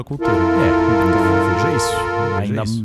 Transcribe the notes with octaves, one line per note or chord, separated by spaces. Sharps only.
E4 F4 A4 A#4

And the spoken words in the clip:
a cultura. né? É, Então, veja isso. Veja Ainda isso.